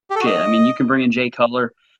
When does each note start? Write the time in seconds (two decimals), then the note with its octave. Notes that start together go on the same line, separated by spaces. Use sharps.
0.10 G4
0.16 A4
0.21 F#4
0.26 D#5